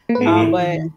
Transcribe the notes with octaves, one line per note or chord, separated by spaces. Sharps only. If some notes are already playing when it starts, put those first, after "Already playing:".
A#3
B4
B3
E4